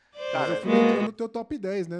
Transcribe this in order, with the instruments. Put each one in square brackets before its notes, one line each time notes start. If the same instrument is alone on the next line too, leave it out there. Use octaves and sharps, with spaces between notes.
[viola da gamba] C5 D5
[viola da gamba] G#3 B3 F#4 [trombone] A#3